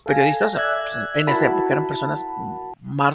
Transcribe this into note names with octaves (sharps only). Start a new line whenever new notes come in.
A4 F5 G#5 A#6
D5 E5 E6 F#6 G#6
E4 F#4 A#4 F#5 A5 B5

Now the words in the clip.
periodistas pues, en esa época eran personas más